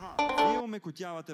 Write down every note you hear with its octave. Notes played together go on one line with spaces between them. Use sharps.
D4
C4
A3 D4